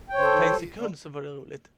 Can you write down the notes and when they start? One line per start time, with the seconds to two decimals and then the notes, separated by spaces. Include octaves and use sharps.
0.09 G5
0.14 C#5
0.18 C5
0.23 A4